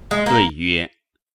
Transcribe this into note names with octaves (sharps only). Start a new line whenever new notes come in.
G#3
A#3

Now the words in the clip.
对曰。